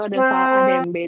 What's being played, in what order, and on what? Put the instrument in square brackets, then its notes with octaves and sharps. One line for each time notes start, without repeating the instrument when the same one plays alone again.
[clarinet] C4 [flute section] C5